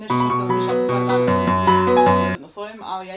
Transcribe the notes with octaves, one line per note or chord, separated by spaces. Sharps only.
B2 B5
B5
B2 C#6
F#3 B5
B3
B2
B3
F#2
F#2
F#3 B5
B3
G#5
F#2